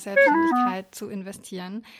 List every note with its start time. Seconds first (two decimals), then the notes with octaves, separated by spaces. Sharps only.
0.16 C#5
0.28 D4
0.34 E4
0.52 B3